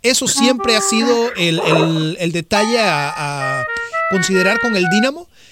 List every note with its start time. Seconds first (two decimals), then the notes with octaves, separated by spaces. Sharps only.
0.36 C#4
0.59 G4
1.00 C#4
2.54 G#5 A5 D#6 A6 A#6
3.40 D#5
3.68 A#4
3.93 E5
4.14 F#4
4.34 A#4
4.83 F#5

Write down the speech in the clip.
Eso siempre ha sido el, el- el detalle a, a considerar con el Dinamo.